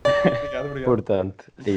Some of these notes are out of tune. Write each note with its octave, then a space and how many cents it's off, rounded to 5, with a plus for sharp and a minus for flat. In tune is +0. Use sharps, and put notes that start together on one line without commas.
D5 -30